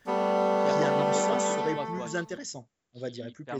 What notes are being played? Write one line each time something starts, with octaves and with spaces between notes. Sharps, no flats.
G3 A3 B3